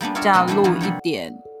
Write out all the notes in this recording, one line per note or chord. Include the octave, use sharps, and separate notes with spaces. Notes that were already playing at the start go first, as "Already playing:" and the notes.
G3 A#3 B3 D4
F4 A#4 C#5 D5 E5
B2 A3 B3 C4 A#4
E3 G3 A3 D4 E4 C5
E3 F3 G3 B3 F#4
C3 G3 A#3 C#5